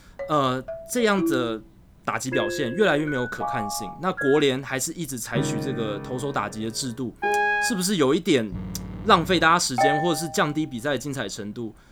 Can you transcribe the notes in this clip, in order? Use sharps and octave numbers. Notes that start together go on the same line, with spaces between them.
C#5
E5
C#5
E4
F4 C5 G#6 C7 E7
F#6
D#5 F5 G#5 A#5 C#6 D6
F6 G#6
C#2 D#3
G#3 G#5
A1 F#2
D#5 G5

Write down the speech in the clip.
呃，这样的打击表现越来越没有可看性。那国联还是一直采取这个投手打击的制度，是不是有一点浪费大家时间，或者是降低比赛的精彩程度？